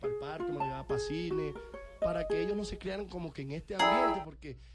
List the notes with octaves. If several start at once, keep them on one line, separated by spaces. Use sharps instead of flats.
G#4
F4
A5
G#4
F#4
A#4
C#5
D#5
G#4
E4 G#4 D5 G5 A#5 E6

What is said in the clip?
para el parque, me lo llevaba para cine, para que ellos no se crearan como que en este ambiente, porque